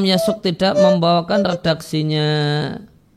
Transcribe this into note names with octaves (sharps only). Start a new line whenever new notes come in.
E5
D5
D5
C5
B4